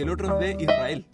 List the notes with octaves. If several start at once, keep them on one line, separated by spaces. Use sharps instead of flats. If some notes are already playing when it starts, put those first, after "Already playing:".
D#2
D#2 G3 D5
D#5 E5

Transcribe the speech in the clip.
el otro es de Israel.